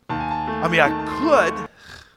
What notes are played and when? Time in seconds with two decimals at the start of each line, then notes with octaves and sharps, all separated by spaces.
0.09 D#2 A5
0.20 G#5
0.31 A5
0.47 A3
0.85 D#3 A5
0.99 A5
1.11 C6
1.23 A3
1.35 C#6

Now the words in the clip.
I mean, I could,